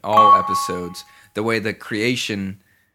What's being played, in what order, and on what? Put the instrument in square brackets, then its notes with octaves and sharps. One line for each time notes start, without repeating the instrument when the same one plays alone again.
[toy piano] G#5 C#6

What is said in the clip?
all episodes. The way the creation